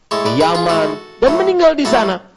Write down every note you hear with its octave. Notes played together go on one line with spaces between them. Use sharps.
A2 G#3 A4 C#5
B4 D5
G#4 B4
F4 G#4
A2 G#3 F#4 A4
A2 F#3 A3
A2 F#3 A3 F#4 A4